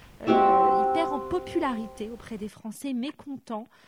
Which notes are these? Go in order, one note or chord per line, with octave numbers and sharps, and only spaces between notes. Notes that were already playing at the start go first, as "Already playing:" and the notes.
C4 F#4 G4 E5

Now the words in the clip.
Euh, il perd en popularité auprès des Français mécontents